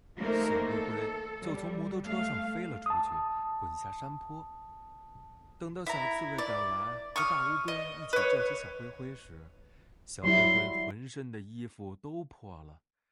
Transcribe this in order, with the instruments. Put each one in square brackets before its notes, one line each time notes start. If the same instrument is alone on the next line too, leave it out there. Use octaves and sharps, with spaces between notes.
[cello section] D#3 A3 A#3 D#4 A#4 C5
A4
G3
A3 F5
[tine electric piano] A5 D#6
[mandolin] E4 A#5
D5
C#6 D#6 F6
D#5
B4 C#5
[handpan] F#3 G3 E4 [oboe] C6